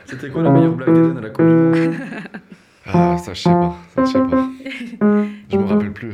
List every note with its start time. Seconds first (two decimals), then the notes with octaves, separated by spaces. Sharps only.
0.36 E3
0.46 C#3
0.55 E3
0.87 E3
1.39 E3
2.94 F3
3.45 F3
3.98 C4
4.15 C4
4.32 C4
5.01 G#3
5.53 G3
5.70 G#3